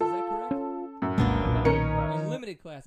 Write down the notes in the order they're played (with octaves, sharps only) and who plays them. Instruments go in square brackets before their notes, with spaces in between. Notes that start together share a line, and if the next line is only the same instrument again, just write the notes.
[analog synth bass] F4 [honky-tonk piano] A4
[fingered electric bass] C#4
[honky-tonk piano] F#2 [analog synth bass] A2
[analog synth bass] F1 [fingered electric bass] C2 A#2 G#3 [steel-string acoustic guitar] A#3 B3 D4
[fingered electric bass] B1 A#2
[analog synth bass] D#3 [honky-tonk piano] C#4 A#4 C#7 [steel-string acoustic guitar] D#4